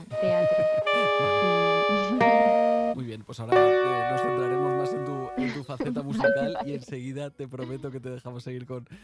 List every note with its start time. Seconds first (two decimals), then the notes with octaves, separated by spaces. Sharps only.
0.15 D#5
0.87 G#4 D5
2.21 A#3 D#5
3.52 F#4 D5
6.24 C#5